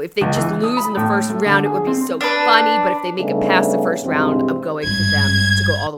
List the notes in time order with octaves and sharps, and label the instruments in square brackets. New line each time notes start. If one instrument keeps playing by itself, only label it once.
[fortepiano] C#2
E3
D#6
B5
A2
A3
D3
G#4
C4
[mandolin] D4 B4
[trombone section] C#3 G3 A3 B3 D4 D#4
G2 C3 E3 G#3 C4
[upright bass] G#1 G2 [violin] G#6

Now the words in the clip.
If they just lose in the first round, it would be so funny, but if they make it past the first round, I'm going for them to go all the